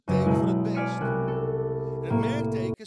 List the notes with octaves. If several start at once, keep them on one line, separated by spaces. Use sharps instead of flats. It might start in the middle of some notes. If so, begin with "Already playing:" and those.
C#2 F#2
B1 G#3 E4
D5 G#5 F6 B6 C#7 D#7
C2 F#6
A4
A2 A#3